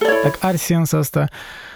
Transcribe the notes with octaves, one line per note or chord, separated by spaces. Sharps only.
E4 A4 C#5 D5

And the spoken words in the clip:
dacă are sens asta.